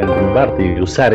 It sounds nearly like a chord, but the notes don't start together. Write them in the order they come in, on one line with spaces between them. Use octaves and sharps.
G4 C5 G5 D#4 B4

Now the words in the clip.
enrumbarte y usar